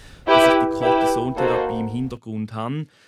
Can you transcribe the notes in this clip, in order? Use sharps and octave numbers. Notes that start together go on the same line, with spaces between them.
E4 G4 B4
E4 G4 B4
A#3 D#4 F#4 A4 C5